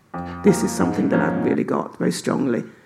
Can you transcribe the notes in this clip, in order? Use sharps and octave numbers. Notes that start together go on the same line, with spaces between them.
F2
F3 A#3
G#2
F3 A#3 C#4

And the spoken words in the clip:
This is something that I've really got very strongly